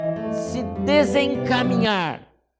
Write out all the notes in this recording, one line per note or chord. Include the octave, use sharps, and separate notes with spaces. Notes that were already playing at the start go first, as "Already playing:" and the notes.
Already playing: E3 D#5
A3
F2
G3
B3
C3 D5
D5
F#3